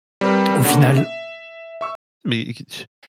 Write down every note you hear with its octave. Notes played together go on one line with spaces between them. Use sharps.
G3 C4 G4 A#4 B4
B2 D3 A#3 C#4 F#4
E5
E5 C#6 E6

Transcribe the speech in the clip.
Au final. mais